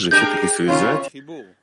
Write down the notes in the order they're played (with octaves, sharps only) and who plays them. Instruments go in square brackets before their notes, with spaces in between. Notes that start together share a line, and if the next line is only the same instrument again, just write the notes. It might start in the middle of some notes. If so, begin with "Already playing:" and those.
[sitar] G#3 D4 A#4 [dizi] G4 [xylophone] G6
[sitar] C3 [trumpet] F4 [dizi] C#5